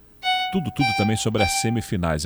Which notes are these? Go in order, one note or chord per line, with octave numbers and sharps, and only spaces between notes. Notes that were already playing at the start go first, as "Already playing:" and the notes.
F#5
G5
G5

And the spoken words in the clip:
tudo, tudo também sobre as semifinais.